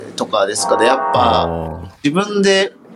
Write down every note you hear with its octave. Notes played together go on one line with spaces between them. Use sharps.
C#3 E3 F#3 A#3 C4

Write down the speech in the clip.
とかですかね。やっぱー自分で、